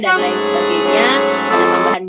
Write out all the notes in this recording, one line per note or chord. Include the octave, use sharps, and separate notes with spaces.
F#4
G#2 F#3 A3 C#4 G#4
G#2 F#3 A3 C#4
F2 F3 G#3 C#4 A4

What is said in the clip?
dan lain sebagainya, ada tambahan